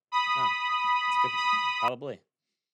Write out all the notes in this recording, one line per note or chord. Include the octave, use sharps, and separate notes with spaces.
B5 D#6
B5 D#6